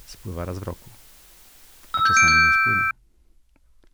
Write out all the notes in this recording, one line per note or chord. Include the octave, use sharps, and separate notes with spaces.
E6
G6
D7
G6